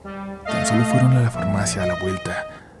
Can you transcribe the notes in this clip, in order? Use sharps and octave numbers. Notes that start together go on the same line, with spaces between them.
G3
A3 D#5 F5
A#1 E5
D#5